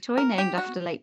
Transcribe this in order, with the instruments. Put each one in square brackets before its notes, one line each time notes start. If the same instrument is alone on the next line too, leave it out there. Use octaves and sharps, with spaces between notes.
[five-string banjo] A#4
G4
F#4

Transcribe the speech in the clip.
toy named after Lake